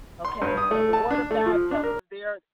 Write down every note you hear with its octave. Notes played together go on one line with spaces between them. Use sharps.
C6
G2
D#6
A3
A5
D4
A3
F3
D4
A#4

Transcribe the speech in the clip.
Okay, the Word of God tells us there